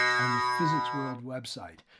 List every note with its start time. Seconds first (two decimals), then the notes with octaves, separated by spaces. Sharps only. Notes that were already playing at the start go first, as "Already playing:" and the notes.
Already playing: B2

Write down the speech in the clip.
on the Physics World website.